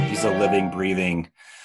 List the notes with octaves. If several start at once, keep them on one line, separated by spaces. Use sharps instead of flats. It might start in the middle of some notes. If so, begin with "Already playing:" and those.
Already playing: E3 G3 C#4 G4 A#4
E5
C#5
G5
F5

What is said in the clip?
he's a living, breathing